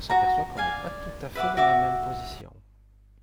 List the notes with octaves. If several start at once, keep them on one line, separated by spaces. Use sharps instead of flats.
F#4 A#5
D5 F5 G#5
B4 E5 F#5 D6
F#4 E5 D6